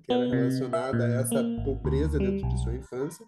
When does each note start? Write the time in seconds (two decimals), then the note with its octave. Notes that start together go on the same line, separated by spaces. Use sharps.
0.10 B3
0.33 C3
0.73 E5
0.93 A#2
1.32 A#3
1.58 G#1
1.85 D2
2.20 G3
2.43 B1